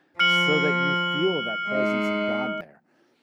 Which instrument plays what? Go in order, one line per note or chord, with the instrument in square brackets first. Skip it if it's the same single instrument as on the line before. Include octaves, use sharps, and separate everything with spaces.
[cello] F3 [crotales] F6 C#7 F#7
[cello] G#3 D#4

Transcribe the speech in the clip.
so that you feel that presence of God there.